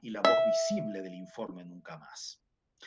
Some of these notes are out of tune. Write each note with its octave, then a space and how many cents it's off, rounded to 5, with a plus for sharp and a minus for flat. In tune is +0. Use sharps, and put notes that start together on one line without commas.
E5 -5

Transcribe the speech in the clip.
y la voz visible del informe Nunca Más.